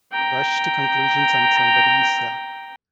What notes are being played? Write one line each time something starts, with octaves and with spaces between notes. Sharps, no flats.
G5 A#5